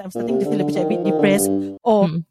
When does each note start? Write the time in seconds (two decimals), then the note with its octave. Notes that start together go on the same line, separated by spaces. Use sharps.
0.15 A#2
0.29 C3
0.45 D3
0.59 D3
0.74 D#3
0.89 F3
1.04 D#3
1.19 D3
1.34 G2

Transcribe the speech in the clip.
I'm starting to feel a bit, a bit depressed, or Mm.